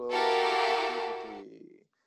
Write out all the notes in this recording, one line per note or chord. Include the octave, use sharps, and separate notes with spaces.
E4 F#4 G4 A4 A#4 F5